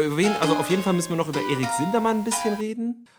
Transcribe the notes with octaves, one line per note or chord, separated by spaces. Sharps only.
F4 G#4 A4 G#5
D4 C5 D#5 G#5
D#4 C5 C#5
D4 G4 B4
F5 A#5
F5 G5 G#5 B5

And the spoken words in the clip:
über wen, also auf jeden Fall müssen wir noch über Erik Sindermann ein bisschen reden.